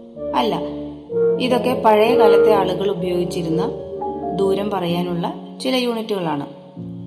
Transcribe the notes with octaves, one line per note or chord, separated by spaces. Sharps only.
D2 D3 A3 D5
A2 F3 A3 A#4
D#2 D#3 A3 A#4
D2 D3 G3
A#4
D#2 D3 A3 G4